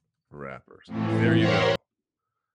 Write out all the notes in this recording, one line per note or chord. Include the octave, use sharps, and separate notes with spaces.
F2 A2 E3
G4 A#4 C5 C#5 F#5